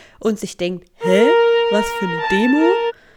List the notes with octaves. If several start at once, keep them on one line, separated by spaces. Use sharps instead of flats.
A#4
A5
A#4